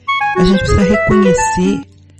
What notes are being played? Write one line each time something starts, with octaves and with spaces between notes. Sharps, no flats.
C#6
G#5
F#4
C5
G#4
B4
E5
F#4
B4
A5
C#4